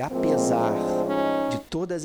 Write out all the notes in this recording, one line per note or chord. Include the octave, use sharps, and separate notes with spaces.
A2 F3 G#3 A#3 C4
C4 D4
C#4 D#4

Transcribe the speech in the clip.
apesar de todas